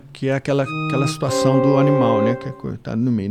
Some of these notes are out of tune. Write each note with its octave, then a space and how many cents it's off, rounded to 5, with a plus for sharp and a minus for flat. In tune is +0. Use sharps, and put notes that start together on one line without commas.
D#3 +10 D#6 +5
C#4 +0 G4 +0 C5 +0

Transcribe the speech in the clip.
Porque é aquela, aquela situação do animal, né? Que está no meio.